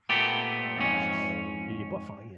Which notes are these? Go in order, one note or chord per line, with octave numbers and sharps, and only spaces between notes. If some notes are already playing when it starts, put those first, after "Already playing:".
A#2 A3 B3 G4
F2 G#2 C#4